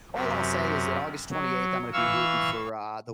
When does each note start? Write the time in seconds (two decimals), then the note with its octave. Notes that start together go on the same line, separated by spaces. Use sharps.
0.13 F#2 C3
1.30 F#3
1.93 E3 F5 C#6 E6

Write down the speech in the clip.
All I'll say is that August 28th, I'm going to be rooting for uh, the